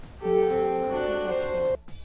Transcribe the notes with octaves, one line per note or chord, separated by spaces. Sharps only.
G4 A4
C4
D4 F#4
C5